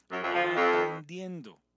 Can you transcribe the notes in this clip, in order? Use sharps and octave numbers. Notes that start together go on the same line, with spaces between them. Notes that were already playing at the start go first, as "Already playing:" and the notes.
F#2
F2
F3
F3
F2